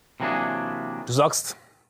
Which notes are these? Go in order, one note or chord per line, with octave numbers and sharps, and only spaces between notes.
C3 E3 F#3 A#3 D4 G#4